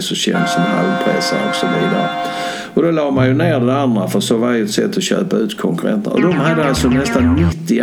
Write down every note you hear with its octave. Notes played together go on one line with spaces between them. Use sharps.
D#3 C4 F5
B2 A#3
G#3
D#3
A#3
D#3
D2
C#3
A#3
F2
F2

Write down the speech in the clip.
så känd som halmpressar och så vidare. Och då la man ju ner det andra för så var ju ett sätt att köpa ut konkurrenterna. Och de hade alltså nästan 90